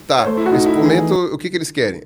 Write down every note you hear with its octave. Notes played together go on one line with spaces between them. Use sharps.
C#5
A3 C5
E4
F#4
D#4
E4
E3
G#4